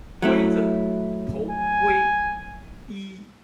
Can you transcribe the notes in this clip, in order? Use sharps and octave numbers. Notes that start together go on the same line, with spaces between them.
F#3 A3 E4
G#5